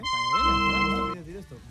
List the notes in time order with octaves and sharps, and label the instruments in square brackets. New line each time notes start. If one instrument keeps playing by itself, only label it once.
[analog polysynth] C6
[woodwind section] C2 E6